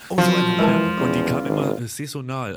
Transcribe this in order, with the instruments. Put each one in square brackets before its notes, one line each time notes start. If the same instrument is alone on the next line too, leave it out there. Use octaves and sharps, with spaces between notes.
[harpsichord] F#2 F#3 C4 [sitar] F3
[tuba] E3 [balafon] G#3 A#4 A5
[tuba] E2 [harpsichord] C#3 E3
[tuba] G#1